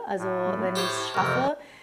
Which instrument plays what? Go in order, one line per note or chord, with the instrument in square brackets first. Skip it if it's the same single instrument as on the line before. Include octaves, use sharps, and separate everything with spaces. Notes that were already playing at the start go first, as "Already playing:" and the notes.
[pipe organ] A2
[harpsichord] G4 C5 C#5
[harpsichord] A1 F2 [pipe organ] C3 A#4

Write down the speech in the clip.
Also mhm. wenn ich es schaffe,